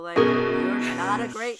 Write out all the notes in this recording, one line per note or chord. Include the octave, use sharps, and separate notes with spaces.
F#2 B2 F#4 G#4 A#4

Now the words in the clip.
like, "You're not a great